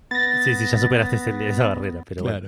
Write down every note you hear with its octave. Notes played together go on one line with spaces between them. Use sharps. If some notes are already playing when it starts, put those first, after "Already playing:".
B3 A6 A#6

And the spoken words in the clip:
sí, sí, ya superaste ese- esa barrera, pero claro.